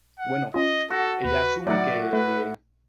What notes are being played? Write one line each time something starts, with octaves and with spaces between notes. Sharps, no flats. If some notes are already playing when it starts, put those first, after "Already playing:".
F#5
C#4 F4 D#5
F#4 A4
D#2 B4
A2 F#3 A3 D#4 D5 F#5
A3 B4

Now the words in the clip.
bueno, ella asume que